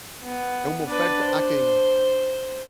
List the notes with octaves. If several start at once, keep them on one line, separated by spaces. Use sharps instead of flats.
B3
D4 B4
C5